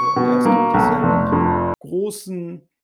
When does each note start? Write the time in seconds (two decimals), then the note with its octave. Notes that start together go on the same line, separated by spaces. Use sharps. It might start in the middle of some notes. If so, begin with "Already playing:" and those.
Already playing: C#6
0.16 B2
0.45 A#3
0.74 B1
1.03 F1
1.32 F2